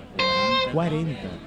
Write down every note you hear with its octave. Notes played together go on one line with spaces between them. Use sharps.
C5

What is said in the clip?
40. 40.